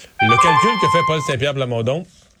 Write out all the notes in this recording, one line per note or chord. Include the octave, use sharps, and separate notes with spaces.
G5
D6
C6
A5
C6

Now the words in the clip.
le calcul que fait Paul Saint-Pierre Plamondon,